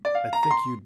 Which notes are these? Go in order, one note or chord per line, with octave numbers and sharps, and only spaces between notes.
D5
F5
A#5
A#5
C6